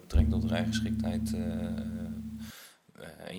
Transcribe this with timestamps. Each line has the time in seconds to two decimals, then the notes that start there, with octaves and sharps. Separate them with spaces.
0.14 D#2 A2